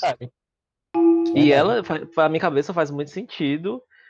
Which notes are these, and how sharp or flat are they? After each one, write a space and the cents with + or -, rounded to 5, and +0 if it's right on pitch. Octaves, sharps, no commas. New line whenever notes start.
E4 +25 F5 +5 G#5 +0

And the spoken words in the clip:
Sabe? E Verdade. ela, pra minha cabeça, faz muito sentido.